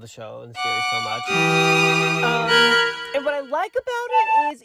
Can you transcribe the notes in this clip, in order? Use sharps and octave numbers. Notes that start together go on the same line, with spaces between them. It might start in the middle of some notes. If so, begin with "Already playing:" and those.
F#5 D6
E3 G4 D#6 F6
A#4 B5 F6 F#6 G#6
A5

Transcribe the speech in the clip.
the show and the series so much. Um, and what I like about it is